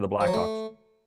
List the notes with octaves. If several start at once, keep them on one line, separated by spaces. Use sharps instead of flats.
F3
F#3
A3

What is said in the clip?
the Blackhawks?